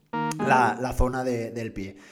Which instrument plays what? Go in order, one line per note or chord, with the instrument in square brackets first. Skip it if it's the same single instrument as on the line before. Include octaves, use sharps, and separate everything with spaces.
[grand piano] D#3 [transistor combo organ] A#3
[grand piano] G3 A#3 [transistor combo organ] G#3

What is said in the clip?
la, zona del pie.